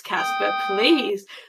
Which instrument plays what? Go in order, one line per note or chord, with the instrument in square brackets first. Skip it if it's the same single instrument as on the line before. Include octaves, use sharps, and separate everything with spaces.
[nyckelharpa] G5 D#6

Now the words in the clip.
Casper please